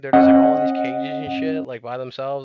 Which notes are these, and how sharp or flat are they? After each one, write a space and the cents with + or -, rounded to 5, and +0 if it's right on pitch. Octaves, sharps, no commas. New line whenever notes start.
C#4 -45 D#5 +0 F#5 +0